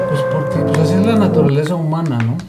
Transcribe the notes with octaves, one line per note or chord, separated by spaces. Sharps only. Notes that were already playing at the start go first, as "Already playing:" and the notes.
Already playing: B1 B2 F#3 A3 C5 C#5
C5
G#2 E3 A3 C#4
F3 A#3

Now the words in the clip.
Pues porque pues así es la naturaleza humana, ¿no?